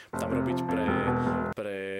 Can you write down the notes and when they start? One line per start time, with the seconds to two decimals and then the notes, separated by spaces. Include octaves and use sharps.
0.13 F1
0.31 C3
0.50 F3
0.68 F2
0.87 E1
1.07 B2
1.26 E1